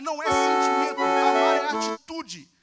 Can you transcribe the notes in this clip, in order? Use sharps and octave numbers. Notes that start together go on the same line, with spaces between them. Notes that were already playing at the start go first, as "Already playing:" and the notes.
C#4 F#4 A4 C#6
C#4 F#4 A4 B5
G#5
F#5
E5
A3 E4 A4